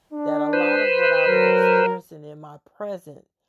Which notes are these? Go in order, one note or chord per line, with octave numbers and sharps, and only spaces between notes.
D4
B4 C5
F#3 A#4